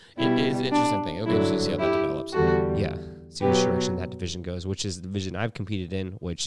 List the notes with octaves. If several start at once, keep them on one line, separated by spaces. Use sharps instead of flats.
B2 G3 E4
D4
G2 D3 F#3 E4
E4 G4
E2 D3 G3 F#4 A4
B2 F#3 G4 B4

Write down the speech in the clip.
it, it's an interesting thing. It'll be interesting to see how that develops. Yeah, see which direction that division goes, which is the division I've competed in, which